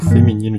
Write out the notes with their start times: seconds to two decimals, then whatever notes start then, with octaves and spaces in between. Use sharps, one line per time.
0.02 E3
0.06 G2
0.11 A#3